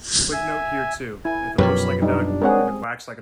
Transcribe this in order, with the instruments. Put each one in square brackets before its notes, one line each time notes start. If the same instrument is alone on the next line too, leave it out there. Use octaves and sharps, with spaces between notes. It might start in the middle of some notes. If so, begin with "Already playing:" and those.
[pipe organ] E5 G#5
[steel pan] E4 [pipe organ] G#5
[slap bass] F#2 B2 F3 [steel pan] G4 A#4 C#5 [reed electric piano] B4 [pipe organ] B5
[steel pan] G3 D#4 [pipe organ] D4
[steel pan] G#3 C4 G#4 [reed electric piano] A#4 C#5 F#5